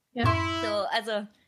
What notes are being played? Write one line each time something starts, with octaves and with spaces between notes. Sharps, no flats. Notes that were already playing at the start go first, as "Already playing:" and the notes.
F#2 A2 E4 C6